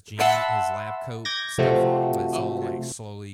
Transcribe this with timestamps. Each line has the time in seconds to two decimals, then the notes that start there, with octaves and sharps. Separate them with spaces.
0.20 E5 F#5 A5 B5 C6 E6
1.25 D6 G6 G#6 A#6
1.58 C3 F3 A3 C4 F#4